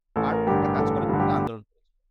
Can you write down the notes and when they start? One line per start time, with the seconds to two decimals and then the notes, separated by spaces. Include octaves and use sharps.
0.16 A1 A4
0.32 A#4
0.47 G2 G4
0.50 D3
0.62 G4
0.78 A1 A4
0.99 F4
1.09 G2 D3
1.20 G4